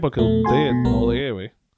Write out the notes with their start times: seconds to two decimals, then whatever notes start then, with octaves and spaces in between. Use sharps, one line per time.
0.19 F2 B2 A3
0.45 A3 F#4 G#5 C6
0.70 B2
0.84 B1 G3 B3 A#4